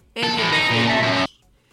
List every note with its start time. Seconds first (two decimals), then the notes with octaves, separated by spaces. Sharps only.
0.23 A4
0.38 A2 E3
0.52 D#4
0.71 A#2
0.87 E5 A5
1.02 F#2